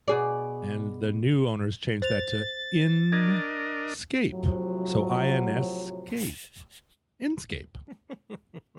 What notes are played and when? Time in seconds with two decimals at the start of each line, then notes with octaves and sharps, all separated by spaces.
0.08 B2 G#4 D5
2.02 C5 A6 F7
3.12 D4 A#4 D#5 G#6
4.31 A2 C3 F3 F#3